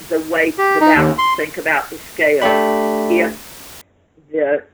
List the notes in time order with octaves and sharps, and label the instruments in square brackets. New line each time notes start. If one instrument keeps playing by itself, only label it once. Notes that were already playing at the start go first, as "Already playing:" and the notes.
[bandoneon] G4
D#4
D#2
C6
[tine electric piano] A3 D4 G4 B5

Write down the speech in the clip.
the way the balance. Think about the scales. If the